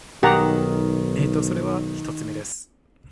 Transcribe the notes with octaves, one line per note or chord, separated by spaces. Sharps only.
B1 D#3 G4 F#5 A#5